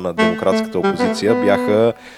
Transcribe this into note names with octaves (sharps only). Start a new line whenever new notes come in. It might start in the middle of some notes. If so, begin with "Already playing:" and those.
A3
A3
G3
B3
A3
B3